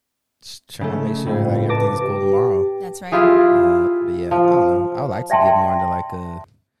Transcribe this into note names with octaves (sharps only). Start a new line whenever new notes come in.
C#3 A3
F2 A2
B4 A5 D6 A#6
G4
E4 F4 G4 G#4
F3
D5 E5 G5 A5 C6